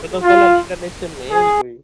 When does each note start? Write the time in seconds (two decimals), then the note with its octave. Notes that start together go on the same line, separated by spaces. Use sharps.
0.22 F4
1.30 G#4